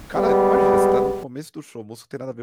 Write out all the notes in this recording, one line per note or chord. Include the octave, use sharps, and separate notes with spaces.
G3 G#3 B3